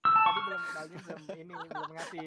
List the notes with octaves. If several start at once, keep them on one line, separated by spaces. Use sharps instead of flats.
E6
A5
C#6
F6